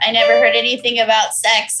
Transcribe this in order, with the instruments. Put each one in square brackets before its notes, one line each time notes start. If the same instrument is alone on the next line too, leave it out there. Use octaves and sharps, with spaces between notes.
[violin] D5